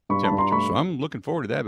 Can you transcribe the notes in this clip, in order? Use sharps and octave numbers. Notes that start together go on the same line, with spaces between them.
G2 B5 C#6
A5 B5
G2
A#5 C6
A3 B5 C#6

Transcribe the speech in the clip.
temperatures. So I'm looking forward to that.